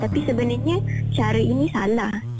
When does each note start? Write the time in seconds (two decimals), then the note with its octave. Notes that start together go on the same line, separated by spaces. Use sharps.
0.11 D1 C4 D4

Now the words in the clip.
Tapi sebenarnya cara ini salah. Hmm.